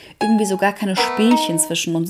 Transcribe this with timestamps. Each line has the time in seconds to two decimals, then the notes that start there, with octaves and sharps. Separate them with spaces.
0.21 G#5
0.97 A3 B3 A#4 B4
1.31 D#4